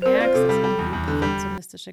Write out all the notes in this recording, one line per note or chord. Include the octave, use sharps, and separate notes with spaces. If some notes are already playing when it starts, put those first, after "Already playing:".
C5
C4 A#4
D5
F4 C5
C3 A4
G3
G3
E2
E2
D3
G3